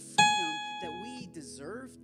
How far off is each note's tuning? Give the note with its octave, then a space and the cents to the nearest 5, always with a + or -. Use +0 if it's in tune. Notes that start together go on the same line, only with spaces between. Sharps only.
G#5 +20